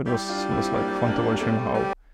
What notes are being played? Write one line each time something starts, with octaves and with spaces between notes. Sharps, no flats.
G3 E4 G4
D4 F4
C4 E4
A#3 D4
A#3 D4
G3 A3 C4
G3